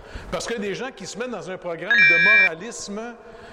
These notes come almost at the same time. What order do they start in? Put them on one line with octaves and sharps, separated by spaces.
G#6 A#6 D7 G6